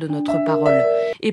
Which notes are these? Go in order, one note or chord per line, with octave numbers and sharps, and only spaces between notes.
D4
D4 E5
A#4
D5 E5
A#4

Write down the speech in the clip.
de notre parole et